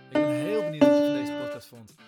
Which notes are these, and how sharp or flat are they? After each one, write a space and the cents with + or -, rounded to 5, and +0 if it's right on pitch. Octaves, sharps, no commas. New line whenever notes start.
D4 +35
D4 -10